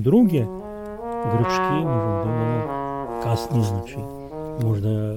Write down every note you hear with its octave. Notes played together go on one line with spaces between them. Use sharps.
F#3
G#3
A#3
F#3
E3
D#3
C#3
A#2
A#2
C#3
D#3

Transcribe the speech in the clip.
druge, grčki, možemo da imamo kasnije, znači, možda